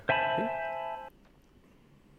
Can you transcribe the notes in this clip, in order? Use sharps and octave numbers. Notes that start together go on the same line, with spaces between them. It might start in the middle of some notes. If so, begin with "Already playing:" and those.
C5 E5 G#5 A5 B5